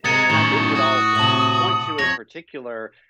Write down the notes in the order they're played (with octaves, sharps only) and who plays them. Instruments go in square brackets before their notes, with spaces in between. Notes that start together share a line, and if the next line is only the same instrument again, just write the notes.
[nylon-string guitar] C3 [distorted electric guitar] G#3 [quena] A#5 [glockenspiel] D#6 A6 C#7
[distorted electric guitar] F#2 D#3 [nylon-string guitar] A2 [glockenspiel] C#6 E7
[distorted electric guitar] F#4 [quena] D#6
[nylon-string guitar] A2 C3 [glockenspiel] A5 F#7
[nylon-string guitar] F2 [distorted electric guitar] C#5 [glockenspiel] A#6